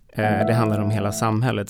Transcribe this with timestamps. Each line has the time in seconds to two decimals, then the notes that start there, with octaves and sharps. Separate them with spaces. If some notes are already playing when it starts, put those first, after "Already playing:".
0.23 A2 E3 F#5
0.40 E5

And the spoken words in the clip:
Eh, det handlar om hela samhället.